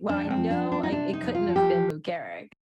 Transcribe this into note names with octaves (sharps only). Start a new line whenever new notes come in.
F2 D4
C4
F3
D4
C4
D4
D#4
C3 D4
D#4
F2
F4
F3
G4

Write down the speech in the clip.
Well, yeah. I know I, it couldn't have been Lou Gehrig.